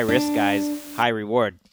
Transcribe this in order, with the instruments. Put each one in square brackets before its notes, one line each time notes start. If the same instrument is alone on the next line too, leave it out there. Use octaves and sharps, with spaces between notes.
[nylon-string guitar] D4